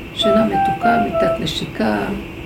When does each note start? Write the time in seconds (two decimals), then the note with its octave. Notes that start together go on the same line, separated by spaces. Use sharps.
0.23 E5
0.53 G5
0.83 F5
1.13 E5